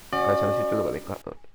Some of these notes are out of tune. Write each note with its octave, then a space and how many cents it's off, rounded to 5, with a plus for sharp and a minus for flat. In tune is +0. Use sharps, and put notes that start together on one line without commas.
C#4 +0 F#4 +0 D5 +40